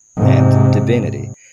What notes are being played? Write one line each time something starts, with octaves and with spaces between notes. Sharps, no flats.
G#2 C3